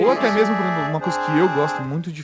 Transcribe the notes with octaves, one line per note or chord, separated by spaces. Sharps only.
D#2 B2 F3 C#4 G#4 C6
A3 G#4 D5 E5
C4 D4 G#4 C5